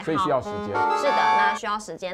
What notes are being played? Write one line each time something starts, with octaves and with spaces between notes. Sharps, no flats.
G#3
D4 F#4 A4 A#4
G#4 E6
A3 C#5 F#5 A5 D6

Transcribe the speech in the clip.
所以需要时间。是的，那需要时间。